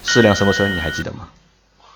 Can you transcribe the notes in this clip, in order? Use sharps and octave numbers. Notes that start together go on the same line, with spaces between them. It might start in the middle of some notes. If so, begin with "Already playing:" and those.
F6 F#6 A#6 F#7 G7